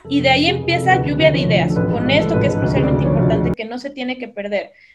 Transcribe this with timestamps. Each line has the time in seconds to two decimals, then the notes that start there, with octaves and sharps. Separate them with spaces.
0.05 F1 A4
0.19 F2
0.34 F1
0.48 C#3 G#4
0.62 F1
0.69 A4
0.76 F2
0.90 D2 B4
1.05 D3
1.19 D2
1.34 F3 C#5
1.47 D2
1.63 D3
1.70 A4
1.76 A1 B4
1.91 G#2
2.05 A1
2.19 F3 A4
2.33 A1 B4
2.48 G#2
2.62 D2
2.76 C#3
2.83 D5
2.91 D2
3.05 F3 C#5
3.20 D2
3.34 C#3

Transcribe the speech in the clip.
Y de ahí empieza lluvia de ideas. Con esto que es crucialmente importante, que no se tiene que perder,